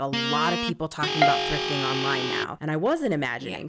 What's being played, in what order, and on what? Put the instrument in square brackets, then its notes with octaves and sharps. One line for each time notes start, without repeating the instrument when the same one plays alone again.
[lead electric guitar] A#3
F#4 G#4
[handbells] F5